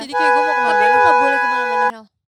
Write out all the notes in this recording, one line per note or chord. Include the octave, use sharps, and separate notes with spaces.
B4 G#5